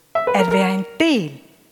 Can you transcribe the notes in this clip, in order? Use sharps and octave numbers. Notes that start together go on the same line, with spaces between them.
E5
B4
A#4
A#4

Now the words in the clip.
at være en del